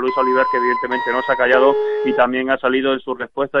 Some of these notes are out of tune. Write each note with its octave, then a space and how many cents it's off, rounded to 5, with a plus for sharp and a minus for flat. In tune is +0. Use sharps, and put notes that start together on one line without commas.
B5 +40
A#5 +35
G#4 +35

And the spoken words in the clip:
Luis Oliver que evidentemente no se ha callado y también ha salido en su respuesta